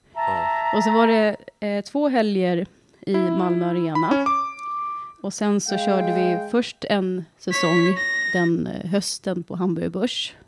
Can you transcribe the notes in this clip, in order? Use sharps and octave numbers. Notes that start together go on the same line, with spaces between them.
E5 A5 A#5
E4
B5
C#4
D6
G#3 F5 G5
C#5 B6
A#6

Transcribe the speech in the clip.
Ja. Och så var det eh, två helger i Malmö Arena. Och sen så körde vi först en säsong den eh, hösten på Hamburger Börs.